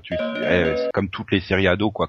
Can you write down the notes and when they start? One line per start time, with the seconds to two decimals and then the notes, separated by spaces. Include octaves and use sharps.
0.12 D#5
0.19 A#3 C#5
0.35 C#5
0.43 D#5
0.49 C#4
0.65 B4